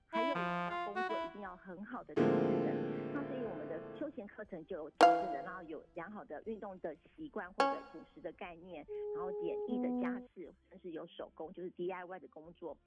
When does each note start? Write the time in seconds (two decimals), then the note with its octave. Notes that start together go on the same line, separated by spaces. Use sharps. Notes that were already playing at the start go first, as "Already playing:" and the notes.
0.13 E4
0.35 F3
0.70 F4
0.96 F#4
1.10 E4
2.16 A2 D3 F3 G#3 A#3 C4
5.01 E3 F5
7.60 C#4
8.90 G#4
9.68 B3